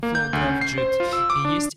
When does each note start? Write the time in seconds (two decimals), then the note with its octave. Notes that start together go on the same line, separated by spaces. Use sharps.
0.03 A#3
0.15 G6
0.33 D2
0.44 C#4
0.61 C7
0.78 C5
1.00 F4
1.13 E6
1.30 D6
1.45 D4